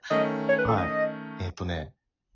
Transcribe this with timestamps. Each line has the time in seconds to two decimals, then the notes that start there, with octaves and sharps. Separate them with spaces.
0.10 D#3 A3 C#4 D#5
0.49 C#5
0.59 B4
0.68 A4
0.78 D#5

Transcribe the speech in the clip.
はいはいはい。はい。えっ、とね、